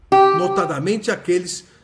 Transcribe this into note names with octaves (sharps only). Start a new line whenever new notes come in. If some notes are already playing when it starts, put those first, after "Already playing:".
G4